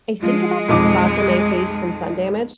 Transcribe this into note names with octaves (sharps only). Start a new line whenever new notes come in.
F3 G#3
B1 F2 D6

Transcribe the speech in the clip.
I think about the spots on my face from sun damage.